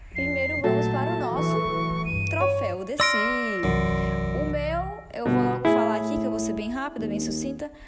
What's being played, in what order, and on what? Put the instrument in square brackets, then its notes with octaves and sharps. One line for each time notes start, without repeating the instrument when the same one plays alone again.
[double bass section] F2 [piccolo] C7
[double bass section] A#2 [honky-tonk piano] F#3 A3 [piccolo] A5
[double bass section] E3 [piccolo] C#6
[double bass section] G2 [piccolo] D#7
[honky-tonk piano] C#5
[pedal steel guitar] D5 C6 F6 [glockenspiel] E6 A#6 D7
[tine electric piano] B1 C3 E3 [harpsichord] F#2
[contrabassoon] G1 [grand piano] B2
[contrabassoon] A2 [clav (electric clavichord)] E4 [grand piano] G#4
[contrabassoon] D#2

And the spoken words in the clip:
Primeiro vamos para o nosso troféu Desi. O meu, eu vou logo falar aqui, que eu vou ser bem rápida, bem sucinta,